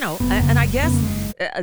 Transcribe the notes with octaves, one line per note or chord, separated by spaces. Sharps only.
F#1 B3
F2 C#3 A#3
F#1
F2 C#3 B3
A#3
F#1 G#3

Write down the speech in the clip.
know, and I guess uh,